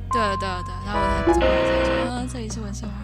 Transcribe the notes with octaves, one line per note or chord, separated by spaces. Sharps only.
C6
E4 B4 D5
F4 G#5
E3 C4 C5 D#5 A#5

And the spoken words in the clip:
对对对，然后我才走过来这里说，呃，这里是文社吗？